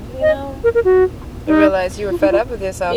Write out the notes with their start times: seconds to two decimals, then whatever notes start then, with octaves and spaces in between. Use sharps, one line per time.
0.22 D#5
0.64 A#4
0.75 A#4
0.85 F#4
1.47 D#4
2.10 F4
2.21 D#4
2.31 F4